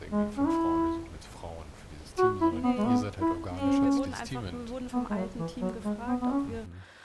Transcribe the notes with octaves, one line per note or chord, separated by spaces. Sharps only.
G#3
C#4
E4
F#4
E4
B3
G#3
B3
E4
C#4
B3
G#3
F#3
E3
F#3
G#3
B3
B3
C#4